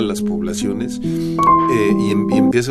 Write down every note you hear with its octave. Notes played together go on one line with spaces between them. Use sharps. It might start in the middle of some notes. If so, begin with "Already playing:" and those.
Already playing: G#3
G#3
B3
E3
C#6
E4 C6
G3
C4